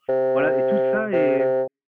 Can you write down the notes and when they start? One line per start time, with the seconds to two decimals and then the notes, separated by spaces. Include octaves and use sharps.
0.09 C3
1.13 C3
1.39 C3